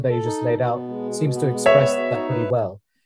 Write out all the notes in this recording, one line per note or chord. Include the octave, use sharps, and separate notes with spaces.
A4
D#4
B2
B2
B3
G#3
B2
B2
B3
G#3
B4 C#5 E5
B3
F#4
D#4
B4